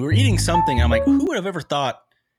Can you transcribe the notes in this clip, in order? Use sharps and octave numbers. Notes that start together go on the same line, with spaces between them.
G#2
G#1
A5
D#2
C#5
C#4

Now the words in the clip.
We were eating something. I'm like, who would have ever thought